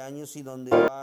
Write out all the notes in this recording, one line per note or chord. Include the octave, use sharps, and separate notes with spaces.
D#3 G3 A#3 C#4 F4